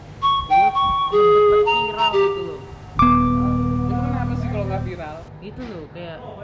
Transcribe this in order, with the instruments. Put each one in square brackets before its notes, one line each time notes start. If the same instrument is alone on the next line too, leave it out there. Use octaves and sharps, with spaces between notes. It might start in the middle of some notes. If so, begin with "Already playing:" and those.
[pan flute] C#6
G5
C#6
G#4
A#5
A#5
G4
[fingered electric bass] D#1 B3 [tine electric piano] D6